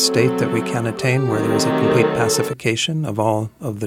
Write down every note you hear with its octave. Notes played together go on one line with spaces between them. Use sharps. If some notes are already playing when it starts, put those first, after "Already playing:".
Already playing: F#3 A3 C4 A4
G4
D#3 F#3 A3 C4
G4
A4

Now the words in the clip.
state that we can attain where there is a complete pacification of all of the